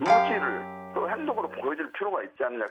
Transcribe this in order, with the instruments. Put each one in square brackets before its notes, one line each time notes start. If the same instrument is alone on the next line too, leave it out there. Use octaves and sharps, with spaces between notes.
[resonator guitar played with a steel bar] F#2 G4 F5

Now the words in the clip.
의지를 또 행동으로 보여줄 필요가 있지 않느냐.